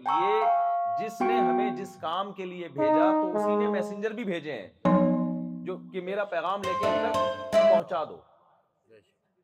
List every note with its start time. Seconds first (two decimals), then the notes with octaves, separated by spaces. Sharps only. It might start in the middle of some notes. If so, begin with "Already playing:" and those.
0.06 G5 G#5 A#5 C#6 E6
0.41 F5 C#6
1.20 B3 F#4 G5 C#6 D7
2.79 D#4
3.33 G#3
4.85 F3 F#3 B3 D#4 C#5 C6
6.64 C5
6.83 A3 D4 D#4
7.14 C5
7.53 G#3 E4 D5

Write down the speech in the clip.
یہ جس نے ہمیں جس کام کے لیے بھیجا تو اسی نے میسنجر بھی بھیجے ہیں جو کہ میرا پیغام لے کے ان تک پہنچا دو